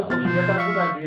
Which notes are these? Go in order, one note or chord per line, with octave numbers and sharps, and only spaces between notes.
B2 F6 A6
F3 C5
E5 F5 C#6